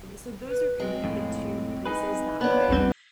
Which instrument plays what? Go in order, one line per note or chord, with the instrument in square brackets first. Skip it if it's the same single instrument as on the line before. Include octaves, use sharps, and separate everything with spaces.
[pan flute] B4
[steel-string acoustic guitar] G#3 [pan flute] C4
[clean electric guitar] F2 A2
D#4 G#4 B4
[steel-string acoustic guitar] B3 D4 [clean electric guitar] B4 [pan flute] C#5
[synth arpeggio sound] A#1 E2 C4 [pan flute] G3